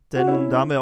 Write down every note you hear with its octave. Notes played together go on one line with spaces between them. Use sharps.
F#4
C#4 E4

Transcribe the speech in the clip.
denn da haben wir